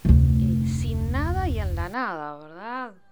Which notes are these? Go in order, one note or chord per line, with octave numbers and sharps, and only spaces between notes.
F1 D2